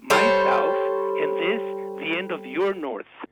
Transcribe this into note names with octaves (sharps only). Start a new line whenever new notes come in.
G3 A4 C5 C#5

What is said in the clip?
my south and this the end of your north.